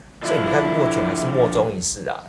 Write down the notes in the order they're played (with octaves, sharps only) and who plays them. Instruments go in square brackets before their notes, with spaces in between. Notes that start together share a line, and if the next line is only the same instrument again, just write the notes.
[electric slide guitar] D3 F3 D4 [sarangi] E4